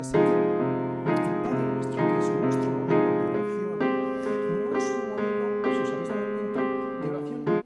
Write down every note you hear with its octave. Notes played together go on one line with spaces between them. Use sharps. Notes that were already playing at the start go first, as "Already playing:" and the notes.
Already playing: C3
F3 G#3 D#4 G#4
C3
F3 G#3 D#4 G#4
C3
F3 G#3 D#4 G#4
C3
F3 G#3 D#4 G#4
G#3
C4 G4
G#3
C4 G4
G#3
C4 G4
G#3
C4 G4
D3
F3 G#3